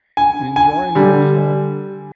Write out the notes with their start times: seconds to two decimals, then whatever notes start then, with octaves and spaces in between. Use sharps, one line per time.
0.17 G#5
0.56 G#5
0.95 D3 G3